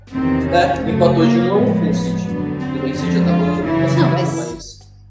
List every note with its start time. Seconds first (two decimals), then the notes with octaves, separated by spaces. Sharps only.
0.13 E2 C3 D#3 C4
0.48 C#4
0.83 F#2 C#3 F#3 A3
1.19 A#3
1.53 A2 F3 G#3 B3
2.23 F#2 D3 F#3 B3
2.58 C4
2.93 F2 D3 F3 G#3
3.28 F4
3.63 F#2 C#3 E3 E4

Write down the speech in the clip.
é, empatou de 1 a 1 com o City. Tudo bem que o City já estava classificado, mas... mas...